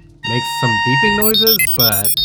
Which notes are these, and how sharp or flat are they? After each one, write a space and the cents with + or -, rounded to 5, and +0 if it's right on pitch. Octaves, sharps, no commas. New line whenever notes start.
A#5 -5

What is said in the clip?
makes some beeping noises, but